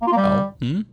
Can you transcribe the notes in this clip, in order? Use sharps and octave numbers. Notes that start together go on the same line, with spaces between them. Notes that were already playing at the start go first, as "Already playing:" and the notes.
A#3
F4
A#3
G3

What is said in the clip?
Ja, Mm.